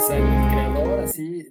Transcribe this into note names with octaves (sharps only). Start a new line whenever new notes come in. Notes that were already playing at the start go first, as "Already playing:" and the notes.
Already playing: D#4 G#4
C2 C3 G#3
A#4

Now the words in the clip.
sea, el, el creador así